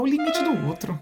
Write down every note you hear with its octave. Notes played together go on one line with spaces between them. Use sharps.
F5
E5
F4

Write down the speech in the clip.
o limite do outro.